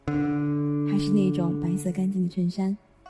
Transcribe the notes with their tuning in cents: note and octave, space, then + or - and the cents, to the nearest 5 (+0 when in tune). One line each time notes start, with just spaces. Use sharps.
D3 -5